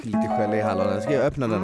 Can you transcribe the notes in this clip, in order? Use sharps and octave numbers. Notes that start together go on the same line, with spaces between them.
A3 E5 G#5
D#5 F#5
C5
C#5
C5
D#5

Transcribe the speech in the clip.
fick lite geléhallonen, ska jag öppna den?